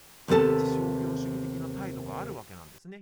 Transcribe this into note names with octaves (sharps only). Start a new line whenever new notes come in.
D#2 C3 B3 A4 A5